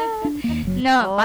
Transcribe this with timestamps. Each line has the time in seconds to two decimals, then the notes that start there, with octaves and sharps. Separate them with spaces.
0.24 D4
0.44 D#2 A#3
0.63 F#1 F#3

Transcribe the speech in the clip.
No, Hola.